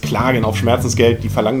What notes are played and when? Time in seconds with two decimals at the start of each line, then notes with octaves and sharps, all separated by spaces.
0.03 D3 A3
0.18 E1 B2 D#3 A3
0.46 F#2 A#2
0.76 F#2 A2 C#3 B3
1.19 G1
1.34 F#3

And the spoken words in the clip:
klagen auf Schmerzensgeld, die verlangen